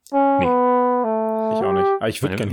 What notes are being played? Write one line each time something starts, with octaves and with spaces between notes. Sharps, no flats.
C#4
B3
A3
G4